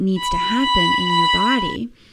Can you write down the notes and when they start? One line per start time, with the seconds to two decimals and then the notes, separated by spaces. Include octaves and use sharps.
0.18 B5
0.63 B5
1.08 B5